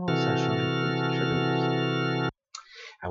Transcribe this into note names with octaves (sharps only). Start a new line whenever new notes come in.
C3 E3 F#4 A4 F6